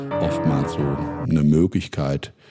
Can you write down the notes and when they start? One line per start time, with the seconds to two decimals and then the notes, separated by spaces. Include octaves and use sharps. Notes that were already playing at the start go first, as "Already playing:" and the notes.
Already playing: C#3
0.11 F#2 D4 D5
0.28 E3
0.46 B3
0.63 E2
0.80 E1
0.98 D3